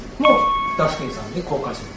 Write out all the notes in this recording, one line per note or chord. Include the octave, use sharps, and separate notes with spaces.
C#6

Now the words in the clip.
もダスキンさんに交換します